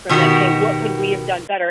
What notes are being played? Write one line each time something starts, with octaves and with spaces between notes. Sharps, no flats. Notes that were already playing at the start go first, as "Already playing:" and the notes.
B2 D#3 F#4 G4 A#4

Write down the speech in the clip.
from them, hey, what could we have done better?